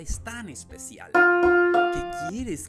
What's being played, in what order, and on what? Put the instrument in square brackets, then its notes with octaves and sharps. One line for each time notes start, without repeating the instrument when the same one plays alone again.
[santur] F4
F4
F5